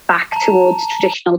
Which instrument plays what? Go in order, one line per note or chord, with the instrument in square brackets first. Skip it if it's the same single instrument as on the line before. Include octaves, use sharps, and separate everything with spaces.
[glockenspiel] A5 A#5